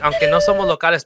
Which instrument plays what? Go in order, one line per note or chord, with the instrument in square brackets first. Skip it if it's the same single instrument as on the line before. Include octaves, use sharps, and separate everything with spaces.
[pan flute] E5
D5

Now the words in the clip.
aunque no somos locales